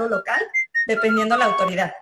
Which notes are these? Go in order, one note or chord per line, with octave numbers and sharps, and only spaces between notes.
F6
A#6
C7
A#6
F6
F6
D#6
D#6
C#6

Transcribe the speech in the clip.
o local? Dependiendo la autoridad.